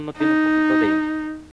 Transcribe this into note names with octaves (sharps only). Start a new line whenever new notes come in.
D#4